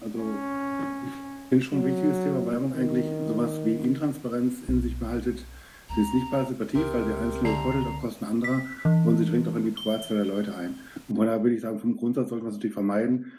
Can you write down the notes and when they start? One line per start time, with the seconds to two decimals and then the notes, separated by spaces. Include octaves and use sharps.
0.19 C#4
1.73 F#3
2.75 D#3
4.69 B1
5.89 D2 B3 A#5
6.75 C#2 C3 A#4
7.45 D3 A#5 C7
8.44 B6
8.85 E3
9.77 G7